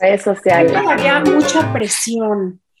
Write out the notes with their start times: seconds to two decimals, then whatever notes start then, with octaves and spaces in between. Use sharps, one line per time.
0.49 C#3 C#4
0.68 C#3
0.98 F3 C4 D4
1.25 F#4 G#4
1.42 D4 F4 C#5
1.60 A2 C3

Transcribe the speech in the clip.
Redes sociales. Hay todavía mucha presión